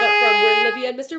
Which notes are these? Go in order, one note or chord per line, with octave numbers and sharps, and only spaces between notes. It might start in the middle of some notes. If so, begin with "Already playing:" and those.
Already playing: G#4